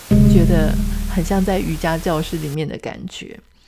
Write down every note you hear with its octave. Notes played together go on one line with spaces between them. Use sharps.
D1 C3 G#3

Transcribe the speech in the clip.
觉得很像在瑜伽教室里面的感觉。